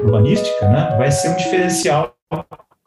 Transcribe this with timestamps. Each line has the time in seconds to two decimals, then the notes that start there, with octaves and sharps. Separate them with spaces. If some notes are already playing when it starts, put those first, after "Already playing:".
Already playing: G#4
0.08 B4
0.36 D#5
0.62 F#5
0.91 C#5
1.19 F#5
1.45 E4